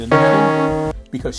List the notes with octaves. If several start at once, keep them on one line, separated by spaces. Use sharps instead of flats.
D#3 C#4